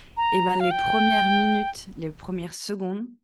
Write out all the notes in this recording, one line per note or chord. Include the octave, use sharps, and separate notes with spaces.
A#5
F5
G5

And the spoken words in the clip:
Et ben, les premières minutes, les premières secondes,